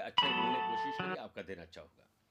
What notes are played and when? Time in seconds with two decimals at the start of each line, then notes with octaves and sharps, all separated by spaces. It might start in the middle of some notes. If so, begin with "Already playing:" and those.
0.18 B5
0.22 F#3 B3 A4 A5
1.00 F#3